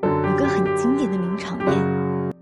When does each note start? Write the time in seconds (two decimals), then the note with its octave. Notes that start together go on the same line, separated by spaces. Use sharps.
0.03 F#2 D3 F#3 A4
0.24 G4
0.45 G4
0.66 G4
1.60 G4
1.67 F#2 C#3 F#3 F#4